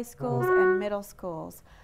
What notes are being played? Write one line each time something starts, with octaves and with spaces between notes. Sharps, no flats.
C#3
C3
F#4